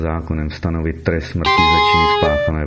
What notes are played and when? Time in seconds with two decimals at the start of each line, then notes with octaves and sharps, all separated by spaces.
1.46 G4 C6
1.58 G#4
2.24 D5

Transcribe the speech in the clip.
zákonem stanovit trest smrti za činy spáchané